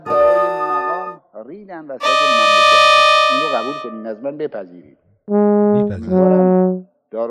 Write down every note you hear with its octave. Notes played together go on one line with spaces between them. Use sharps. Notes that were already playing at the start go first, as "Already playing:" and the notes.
F#4 A#4 D5 A5 D#6
D5 D#5
G#3
F#3